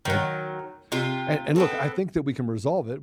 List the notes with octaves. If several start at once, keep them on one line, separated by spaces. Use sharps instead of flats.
D#3 F#3
C3 F4
B3 C4 A4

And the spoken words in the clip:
They and, and look, I think that we can resolve it.